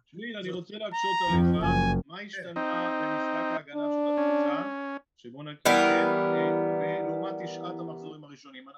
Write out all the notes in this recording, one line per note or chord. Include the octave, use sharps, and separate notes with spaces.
A#5
F2 F3
F#1 G#5
C4 D#4
D4
C#4
E3 G3 B3 A#4